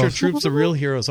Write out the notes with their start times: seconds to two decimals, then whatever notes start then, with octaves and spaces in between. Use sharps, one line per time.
0.21 C#4
0.32 D4
0.43 G4
0.53 A4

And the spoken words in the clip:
your troops, the real heroes.